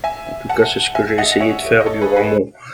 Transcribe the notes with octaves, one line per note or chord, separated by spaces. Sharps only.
E5 G#5
F#5 A5
E5 G#5
D#5 F#5
C#5 E5
D#5
A4 C#5
G#4 B4
G#4 B4